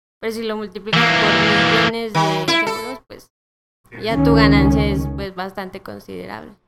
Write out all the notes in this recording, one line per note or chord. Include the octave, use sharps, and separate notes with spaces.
E3 A#3
D#3
E4
A4
C#2 D#3 C#4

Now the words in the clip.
pero si lo multiplicas por millones de euros, pues ya tu ganancia es pues bastante considerable.